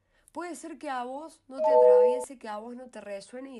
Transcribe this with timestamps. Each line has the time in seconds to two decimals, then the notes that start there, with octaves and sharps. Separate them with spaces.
1.58 D#5
1.64 A5
1.70 B4